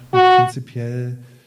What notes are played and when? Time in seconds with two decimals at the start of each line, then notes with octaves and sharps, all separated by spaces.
0.14 F#4